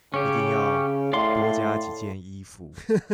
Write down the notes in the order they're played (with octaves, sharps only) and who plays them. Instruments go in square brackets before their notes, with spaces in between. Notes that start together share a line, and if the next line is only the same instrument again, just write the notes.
[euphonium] C#3 [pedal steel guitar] C#4 G4
[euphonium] A2 [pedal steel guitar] D5 F5 C6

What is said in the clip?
一定要。多加几件衣服。